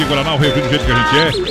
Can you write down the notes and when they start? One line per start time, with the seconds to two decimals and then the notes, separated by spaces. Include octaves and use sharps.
0.44 F#4 C5
0.90 D#4 A#5